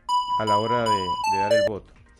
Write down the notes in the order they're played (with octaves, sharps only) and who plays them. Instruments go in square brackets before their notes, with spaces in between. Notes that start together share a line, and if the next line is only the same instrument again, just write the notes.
[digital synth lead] B5
B5
B5
A5
D5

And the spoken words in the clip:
a la hora de, dar el voto.